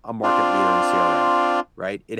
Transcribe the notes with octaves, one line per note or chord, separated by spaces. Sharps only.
C4 D4 F4